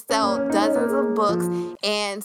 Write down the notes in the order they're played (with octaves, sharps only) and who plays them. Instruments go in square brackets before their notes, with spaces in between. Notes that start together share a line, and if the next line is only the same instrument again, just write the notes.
[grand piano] C#4 [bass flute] C#5
[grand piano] A#3
C#4
D#4
[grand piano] C#4 [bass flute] D#5
[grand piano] A#3 [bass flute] C#5
[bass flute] A#4
G#4
[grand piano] F3